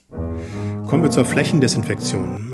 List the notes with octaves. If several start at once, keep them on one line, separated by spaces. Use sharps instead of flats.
G1 E2
G#2
F#2 B2 D#3 F3 A3 A#3
B2 D3 D#3 F#3 G#3
C3 D#3 A#3
B2 D3 D#3 F#3 B3 C4